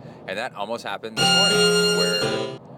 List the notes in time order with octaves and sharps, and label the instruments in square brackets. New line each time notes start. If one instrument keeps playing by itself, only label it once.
[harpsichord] C3 F3 C4 [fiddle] F6
[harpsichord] F3 G#3
A2 C3